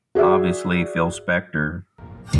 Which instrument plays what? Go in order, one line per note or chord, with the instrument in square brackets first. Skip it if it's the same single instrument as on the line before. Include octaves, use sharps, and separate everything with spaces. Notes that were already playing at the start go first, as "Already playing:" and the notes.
[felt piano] F#4 G#4 D5 E5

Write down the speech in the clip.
obviously Phil Spector.